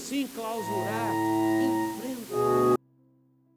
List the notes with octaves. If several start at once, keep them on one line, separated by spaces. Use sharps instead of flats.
A2 A#5
D2 B2 F#4 G#4